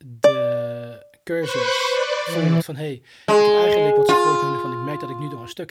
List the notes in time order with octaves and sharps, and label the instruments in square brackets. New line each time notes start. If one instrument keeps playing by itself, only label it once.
[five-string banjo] D5
[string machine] B4 C5 B5 C#6 F#6
D5
E3
[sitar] G#3
F4